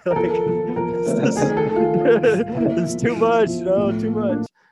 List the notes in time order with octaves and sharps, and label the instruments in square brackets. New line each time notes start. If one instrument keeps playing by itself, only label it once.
[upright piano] A#4
[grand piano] F3 [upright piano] A4
[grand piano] F3
[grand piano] F3 [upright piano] A#4
[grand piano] A3
[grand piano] D#3 [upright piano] G#4
[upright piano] A4
[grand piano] D#3
[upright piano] F4
[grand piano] D#3
G#2
[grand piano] A#3 [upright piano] E4
[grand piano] F3
F3
F3
A2
A#3
[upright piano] D4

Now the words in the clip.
Like it's too much, you know, too much.